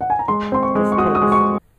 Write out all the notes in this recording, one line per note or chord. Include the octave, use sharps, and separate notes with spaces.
F#5
G#5
A#5
G#3 C6
C4 C6
C#6
G#3
C#6
F#4 D#6
D#6
G#3
C#6